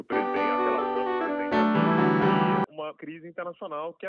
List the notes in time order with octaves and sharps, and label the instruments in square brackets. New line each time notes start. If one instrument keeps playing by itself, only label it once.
[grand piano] B3 D4 [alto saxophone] G4
[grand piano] B3 D4
[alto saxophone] F#4
A4
G4
G4
F#4
E4
D4
[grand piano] F#3 A3 [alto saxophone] D4
[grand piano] E3 G3
[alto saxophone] E4
[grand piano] D3 F#3
[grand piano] E3 G3 [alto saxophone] G4